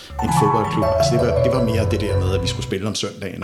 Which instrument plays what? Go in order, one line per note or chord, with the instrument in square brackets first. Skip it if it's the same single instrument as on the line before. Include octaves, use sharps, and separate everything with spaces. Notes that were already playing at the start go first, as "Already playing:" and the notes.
[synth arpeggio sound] C#2
F#5 A5
C#3 E3 G#5 B5
A5 C#6
G#1
G#2 E3 A5 C#6
E2 C#5 E5
C#3 E3 C#5 E5
E2 B4 D5
B2 C#5
G#1 B4
F#2 E3
G#1 B4
F#2 C#3 B4
B1
B2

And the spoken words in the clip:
en fodboldklub. Altså det var, det var mere det der med, at vi skulle spille om søndagen,